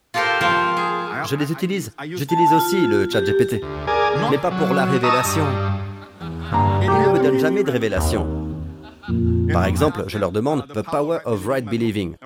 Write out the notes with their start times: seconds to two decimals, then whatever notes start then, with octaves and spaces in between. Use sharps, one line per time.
0.14 F4 G4 A4 A#4 C5
0.41 F3 A#3 F4 C5
0.77 G#4
2.29 A5
2.59 F4
3.13 G4
3.62 D2
3.87 G#4 A#4 D5 G#5
4.15 D3
4.51 F#3
5.03 D#5 A5 A#5 C#6 D#6 E6
5.25 G2
6.21 E2
6.52 G2 D3 A#3 A#5
6.88 C2 G3 G4
7.19 C4
7.97 D#2
9.08 F2 A#2